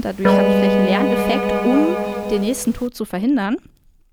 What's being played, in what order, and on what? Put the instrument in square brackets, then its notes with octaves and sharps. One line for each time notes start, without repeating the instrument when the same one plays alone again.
[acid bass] G3 [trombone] G#3 [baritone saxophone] B3 [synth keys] B4